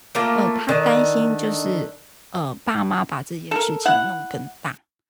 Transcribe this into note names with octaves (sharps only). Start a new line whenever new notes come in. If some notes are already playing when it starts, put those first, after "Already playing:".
A3 A#3 F4
D3 D#3
A4 A#4
E4 F#5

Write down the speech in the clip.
呃，他担心就是呃，爸妈把这件事情弄更大，